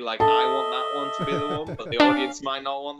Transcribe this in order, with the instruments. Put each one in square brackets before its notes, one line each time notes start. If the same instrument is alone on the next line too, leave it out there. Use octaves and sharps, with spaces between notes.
[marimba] A4 [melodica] D#5 E5 [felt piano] A5
[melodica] C#4 F5 [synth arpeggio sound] D4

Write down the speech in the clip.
Like I want that one to be the one, but the audience might not want